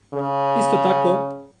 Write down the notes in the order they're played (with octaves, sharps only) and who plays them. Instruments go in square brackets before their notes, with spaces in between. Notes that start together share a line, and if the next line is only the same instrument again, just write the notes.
[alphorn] C#3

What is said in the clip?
Isto tako,